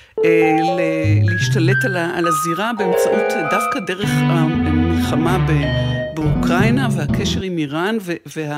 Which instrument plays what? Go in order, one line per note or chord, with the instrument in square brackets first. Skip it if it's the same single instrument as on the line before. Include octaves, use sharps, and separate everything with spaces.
[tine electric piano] A4
G5
C#5
G#2
G#6
C3
G6
D#6
[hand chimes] G#4 A#4 C#5 F#5 G5 A#5
C5 D5 E5 G5 C6 G#6
A3 B4 G#5 F#6 D7
B4 F5 D#6 E6 D7
[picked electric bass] D3 [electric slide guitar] B3
[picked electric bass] F2 A3
A2 C3
[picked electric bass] C#2 [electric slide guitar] D3
[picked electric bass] D2 B2 [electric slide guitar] D#5
[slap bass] F#1 D3
F3 B3
A2 C#3 F#3 G#3
E2 A2 F#3 G3